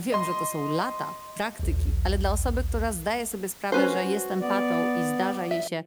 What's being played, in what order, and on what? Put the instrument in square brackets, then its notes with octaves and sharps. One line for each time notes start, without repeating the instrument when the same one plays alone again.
[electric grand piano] D#5 C6
[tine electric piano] A#1 D#2
[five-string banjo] C#4 B4 C5 [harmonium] F#4
[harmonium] B3 D5
[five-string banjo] E5